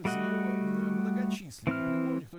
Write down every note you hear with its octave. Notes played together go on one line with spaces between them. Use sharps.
G3 A3 F#4 D#5 F#5
E3 C4 E4 F6